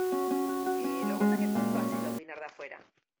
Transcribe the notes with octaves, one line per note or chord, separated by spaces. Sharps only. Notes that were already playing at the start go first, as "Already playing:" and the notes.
Already playing: F#4
C#4
C#4
F#4
F#4
C#4
G#3
G#3
G#3
A#2
C#4
A#2